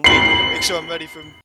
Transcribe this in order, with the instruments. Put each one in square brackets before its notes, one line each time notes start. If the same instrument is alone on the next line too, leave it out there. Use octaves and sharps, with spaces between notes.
[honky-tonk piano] C7 F#7